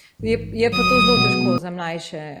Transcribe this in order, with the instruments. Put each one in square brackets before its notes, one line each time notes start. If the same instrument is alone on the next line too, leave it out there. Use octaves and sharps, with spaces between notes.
[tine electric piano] A1 G#2
[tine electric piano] G1 F#3 [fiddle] D#6
[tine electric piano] B2 G#3 B3